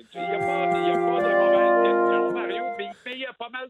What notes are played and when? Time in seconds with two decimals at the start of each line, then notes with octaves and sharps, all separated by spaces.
0.16 F3 F4 G4 F5
1.16 G#3 C4 F4 D5
1.75 A#4
2.52 F5